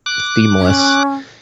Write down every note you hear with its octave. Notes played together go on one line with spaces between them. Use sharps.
D6 F#6
C#4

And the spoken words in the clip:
themeless.